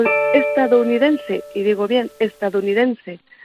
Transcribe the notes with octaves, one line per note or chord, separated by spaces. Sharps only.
A4 D5 A5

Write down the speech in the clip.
estadounidense, y digo bien, estadounidense,